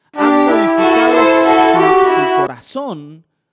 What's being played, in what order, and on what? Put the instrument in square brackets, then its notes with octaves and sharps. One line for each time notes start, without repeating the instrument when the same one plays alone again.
[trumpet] D4 [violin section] G4
[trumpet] E4
[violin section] F#4 A4
[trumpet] E4 [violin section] A4 C5
[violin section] F#4 A4
[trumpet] F#4 [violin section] G4
[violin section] E4